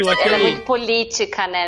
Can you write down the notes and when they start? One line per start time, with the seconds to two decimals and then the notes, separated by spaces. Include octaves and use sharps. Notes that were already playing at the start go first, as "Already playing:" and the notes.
0.07 D#5
0.13 B5
0.20 F#4
0.26 A4
0.33 G4